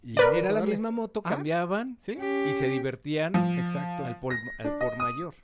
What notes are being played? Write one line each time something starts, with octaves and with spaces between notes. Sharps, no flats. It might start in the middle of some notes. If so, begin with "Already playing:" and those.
A#4 B4 D5
C#4 G4
F3
A#6
D4
D#5
D#6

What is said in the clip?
y, era la misma moto, cambiaban ¿sí? y se divertían Exacto. al, al por mayor.